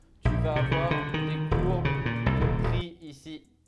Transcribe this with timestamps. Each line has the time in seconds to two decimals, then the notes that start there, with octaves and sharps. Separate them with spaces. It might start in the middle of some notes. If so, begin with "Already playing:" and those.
0.25 A#1
0.56 C3
0.71 C#3
0.91 D3
1.14 D#3
1.51 D#1
1.85 C#3
2.06 A#2
2.26 C2
2.41 D#1
2.64 D#1